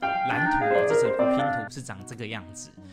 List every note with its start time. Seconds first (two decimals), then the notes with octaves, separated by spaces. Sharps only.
0.02 F5 G5
0.31 D4 G5
0.46 D#4
0.61 G#4 F5
0.70 C5
0.75 D5
0.90 A#4
1.05 C5
1.19 C4 D5
1.39 D4 F5